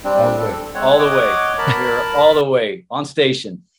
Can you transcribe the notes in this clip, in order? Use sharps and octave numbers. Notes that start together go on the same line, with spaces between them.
G3 C4 D4
A4
G#3 C4 C#5 F#5
C#5 D#5 F#5 D6
A#4 A5 B5